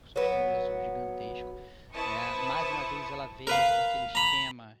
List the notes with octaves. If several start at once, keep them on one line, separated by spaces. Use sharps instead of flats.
F#3 B3
E4 B4 C5 A5 C#6 D#6
A#4 B4 F5
A#5 B5